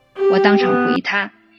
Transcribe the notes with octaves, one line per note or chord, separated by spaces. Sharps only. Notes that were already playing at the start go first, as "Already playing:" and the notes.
G4
B3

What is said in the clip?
我当场回他：